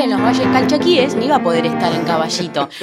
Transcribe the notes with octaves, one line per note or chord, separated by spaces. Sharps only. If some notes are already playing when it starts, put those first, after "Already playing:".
Already playing: C4
A#2
F2 A2
G2 A#2
F3 A3
F3 A3
F3 A3
G3
F3 A3
A#3
C3 D#3
C3 D#3
D3 F3
F3 A3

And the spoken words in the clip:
en los valles calchaquíes, ni iba a poder estar en caballito.